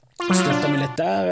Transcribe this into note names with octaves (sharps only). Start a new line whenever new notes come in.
F4
F#3
F4
D4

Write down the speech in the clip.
støtter meg litt der.